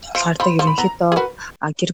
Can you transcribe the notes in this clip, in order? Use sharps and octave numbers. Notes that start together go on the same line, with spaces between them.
F3
F3 B5
F3
B5
B3 A#5
G#4
F#4 A#4 B4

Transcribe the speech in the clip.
тулгардаг ерөнхийдөө гэр